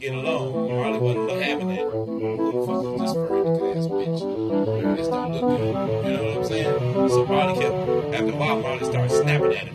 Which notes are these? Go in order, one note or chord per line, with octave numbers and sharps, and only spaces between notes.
C3
E3 A3 C4
C3
E3 A3 C4
B2
A3 E4
B2
A3 E4
F#3
B3 D4 A4
F#3
B3 D4 A4
A2
E3 A3 C4 E4
A2
E3 A3 C4 E4
B2
F#3 A3 C4
B2
F#3 A3 C4
E3
G3 B3 E4 G4
E3
G3 B3 E4 G4
E3
G3 B3 D4 G4
E3
G3 B3 D4 G4
A2
E3 G3 D4
A2
E3 G3 D4
E3
B3 D4
E3
B3 D4
A2
G3 C4
A2
G3 C4
A2
F#3 B3 F#4 A4
A2
F#3 B3 F#4 A4
B2
G3 C4
B2
G3 C4
F#3
B3 F#4 A4
F#3
B3 F#4 A4
D3
A3 E4
D3
A3 E4
B2
A3 C4 F#4 A4
B2
A3 C4 F#4 A4
D3
F#3 C4 F#4 A4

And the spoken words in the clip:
getting along. Marley wasn't having that. Who the fuck is this furry looking ass bitch? Yeah. This don't look good. You know what I'm saying? So Marley kept After a while, Marley started snapping at him.